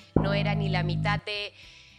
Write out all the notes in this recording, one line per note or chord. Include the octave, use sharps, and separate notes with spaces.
G#1